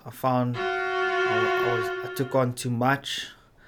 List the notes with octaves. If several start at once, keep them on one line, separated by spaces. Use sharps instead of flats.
F4 F#4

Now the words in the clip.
I found I, I was I took on too much